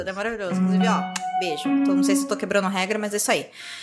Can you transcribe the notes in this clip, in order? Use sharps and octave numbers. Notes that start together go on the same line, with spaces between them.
F#3
F#5
C#4